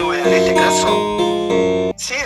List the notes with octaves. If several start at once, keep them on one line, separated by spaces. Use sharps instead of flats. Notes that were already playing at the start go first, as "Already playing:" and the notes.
Already playing: F3
F#2
D#4
G#3
F3
F#2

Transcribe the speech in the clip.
Úbeda en este caso, sigue